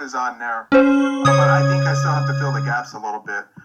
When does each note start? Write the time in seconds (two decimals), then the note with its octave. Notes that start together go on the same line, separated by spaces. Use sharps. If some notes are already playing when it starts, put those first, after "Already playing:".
0.72 C#4 C5
1.25 C#3 C#5 D#6 G#6